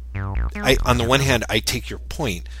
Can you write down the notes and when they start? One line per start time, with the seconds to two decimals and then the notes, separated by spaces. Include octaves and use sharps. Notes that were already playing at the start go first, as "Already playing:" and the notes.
0.15 G2
0.35 A#1
0.55 G#3
0.71 E1
0.88 D2
1.00 F#2
1.13 D#3
1.25 F2